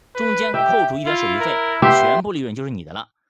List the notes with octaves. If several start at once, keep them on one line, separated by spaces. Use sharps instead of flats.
B4
G4 E5 G5
E4 F4
A#4
B3 G4 E5 C6